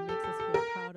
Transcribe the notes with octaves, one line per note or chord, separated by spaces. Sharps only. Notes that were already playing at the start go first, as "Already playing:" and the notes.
Already playing: G4
A4
A4
A4
A#4